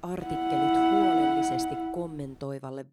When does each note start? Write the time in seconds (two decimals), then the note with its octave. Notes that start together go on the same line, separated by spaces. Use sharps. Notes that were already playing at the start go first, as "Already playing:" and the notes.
0.25 E4 F#5